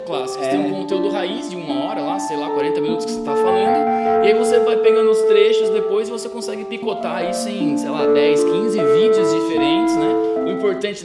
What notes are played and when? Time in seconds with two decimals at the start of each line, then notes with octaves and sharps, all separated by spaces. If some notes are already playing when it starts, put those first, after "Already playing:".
Already playing: C5
0.12 G4
0.52 D4
0.91 F4 D5
1.30 D4 E5
1.70 D4 E5
1.89 G5
2.09 D4 A5
2.29 A5
2.48 A4 A#5
2.88 A#3
3.27 A4 A5
3.48 G5
3.66 A#3 F5
3.87 G5
4.05 A4 F5
4.46 A4
4.85 A4 E5
5.24 A4
5.63 G4 E5
6.03 G4
6.42 G4
6.82 A#3
6.92 F5
7.01 E5
7.10 D5
7.21 A#3 C5
7.61 D4
7.99 A4 D5
8.39 F4
8.78 A4 E5
9.17 E4
9.57 E4 F5
9.97 A4
10.36 C4 E5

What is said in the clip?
clássico. Você É. tem um conteúdo raiz de uma hora lá, sei lá, 40 minutos que você está falando, e aí você vai pegando os trechos depois e você consegue picotar isso em, sei lá, 10, 15 vídeos diferentes, né? O importante